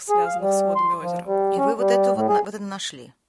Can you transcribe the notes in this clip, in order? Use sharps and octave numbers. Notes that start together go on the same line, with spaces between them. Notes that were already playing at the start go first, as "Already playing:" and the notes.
G#4
F5
G3
C6
F3
G3
C#4
G3
A2
G#4